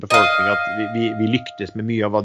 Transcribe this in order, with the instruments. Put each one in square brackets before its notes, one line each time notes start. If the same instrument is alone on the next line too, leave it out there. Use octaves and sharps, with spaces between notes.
[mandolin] D#5 F5